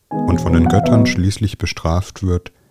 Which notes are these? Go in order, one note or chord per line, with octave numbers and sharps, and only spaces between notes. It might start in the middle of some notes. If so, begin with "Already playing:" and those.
D#3 G#3 B3 G#5
E1
E2 B2 F#3
E1 F#5
F5
E2 B2 F#3 E5
D#5